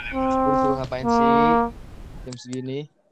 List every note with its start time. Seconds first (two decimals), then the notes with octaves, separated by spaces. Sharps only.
0.14 C4
1.03 A#3